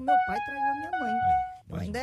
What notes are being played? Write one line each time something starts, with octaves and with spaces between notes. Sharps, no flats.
F#5
G#5
F#5